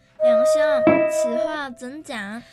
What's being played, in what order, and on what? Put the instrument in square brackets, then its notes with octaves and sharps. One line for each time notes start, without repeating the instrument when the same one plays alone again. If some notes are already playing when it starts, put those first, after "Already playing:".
[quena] D#5
[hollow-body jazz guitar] E4